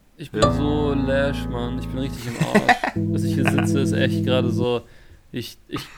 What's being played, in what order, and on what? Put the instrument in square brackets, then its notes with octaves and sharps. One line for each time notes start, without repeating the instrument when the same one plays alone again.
[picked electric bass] A1 [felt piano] E2 [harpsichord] D5
[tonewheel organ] G#2 E3